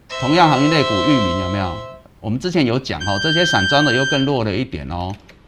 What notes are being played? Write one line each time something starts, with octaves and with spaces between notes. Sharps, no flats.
C5 E5
G6